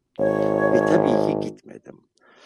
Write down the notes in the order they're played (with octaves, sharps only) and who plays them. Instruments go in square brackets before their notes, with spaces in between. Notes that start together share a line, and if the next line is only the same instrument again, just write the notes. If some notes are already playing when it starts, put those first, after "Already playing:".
[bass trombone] G#1 [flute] C#5